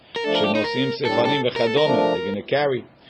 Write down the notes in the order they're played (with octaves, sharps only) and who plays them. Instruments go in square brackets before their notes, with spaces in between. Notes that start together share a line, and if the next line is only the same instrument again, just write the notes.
[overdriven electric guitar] A#4
[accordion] F3 A3 D4 [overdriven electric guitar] A4
[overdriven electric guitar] A#4
G4
D#4
A#4
[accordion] A2 G3 D4 [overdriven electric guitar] A4
[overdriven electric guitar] A4
A#4
A4
A#4
[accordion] F3 A3 D4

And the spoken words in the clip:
שנושאים ספרים וכדומה, they're going to carry,